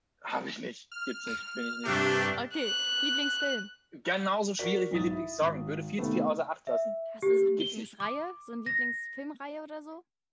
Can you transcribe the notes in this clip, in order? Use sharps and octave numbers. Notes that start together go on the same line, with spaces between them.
F6
G2 C3 A3 D4 G4
F#6
F#4 A#4 D5 B6
B1 G#2 D#4 F#4 D#6 A6
E4
G#1
C3 D#3 A3 B3
E5
G4
G7
D6
A#6